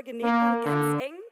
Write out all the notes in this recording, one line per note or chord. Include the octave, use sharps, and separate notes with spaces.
A#3
D3